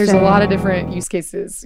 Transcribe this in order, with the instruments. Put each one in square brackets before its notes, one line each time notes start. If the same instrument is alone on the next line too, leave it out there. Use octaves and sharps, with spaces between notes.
[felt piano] E1 D#5 D7 [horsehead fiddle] F#3 G#3